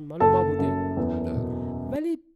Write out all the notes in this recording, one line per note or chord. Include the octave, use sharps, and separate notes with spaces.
F#1 A4 A5
F#2
E2
B2